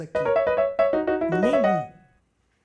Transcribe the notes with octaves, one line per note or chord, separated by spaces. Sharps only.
B4 D#5
A#4 C#5
C#5 E5
B4 D#5
C#5 E5
C#5 E5
D#4 F#4
D#4 F#4
E4
D#4 F#4
B4 D#5
C#5 E5
D#5 F#5